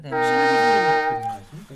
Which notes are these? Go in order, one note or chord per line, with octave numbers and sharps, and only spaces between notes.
D#4 A#4 G5